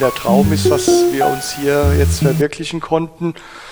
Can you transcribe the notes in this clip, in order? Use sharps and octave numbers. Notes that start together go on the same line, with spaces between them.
C#6
G3
G2
F#4
F4
F#5
E2
D#3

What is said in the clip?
der Traum ist, was wir uns hier jetzt verwirklichen konnten,